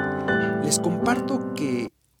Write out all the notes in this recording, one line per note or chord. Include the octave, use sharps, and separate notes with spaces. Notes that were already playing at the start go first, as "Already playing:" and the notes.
Already playing: F#2 D3 G3 C4 F#6 A6
A2 E3 G3 F#6 A6
B2 G3 C4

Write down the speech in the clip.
Les comparto que